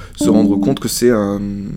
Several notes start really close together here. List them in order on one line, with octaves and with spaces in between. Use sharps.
D4 F#3 G#3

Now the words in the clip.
se rendre compte que c'est un,